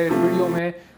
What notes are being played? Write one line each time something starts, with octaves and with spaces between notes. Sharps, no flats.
C3 F3 A3